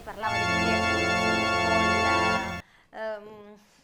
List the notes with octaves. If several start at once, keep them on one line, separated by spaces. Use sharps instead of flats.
F2 A2 F5 A5 C#6